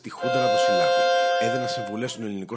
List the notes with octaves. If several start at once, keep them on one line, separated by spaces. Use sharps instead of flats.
C5 F5